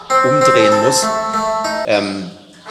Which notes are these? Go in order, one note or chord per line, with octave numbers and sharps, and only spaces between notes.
C4
C4
A4
A3
A3
D#4